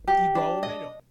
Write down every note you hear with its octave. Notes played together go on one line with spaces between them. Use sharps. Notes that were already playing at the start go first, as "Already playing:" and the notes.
G4
D4
D#5